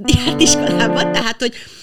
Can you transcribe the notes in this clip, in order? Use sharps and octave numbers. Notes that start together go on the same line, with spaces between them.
B3
D3
D4
F3
D4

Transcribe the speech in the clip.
járt iskolába, tehát, hogy